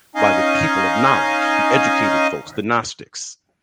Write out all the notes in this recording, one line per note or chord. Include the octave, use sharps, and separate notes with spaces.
C#4 D#4 D#5 F5 G#5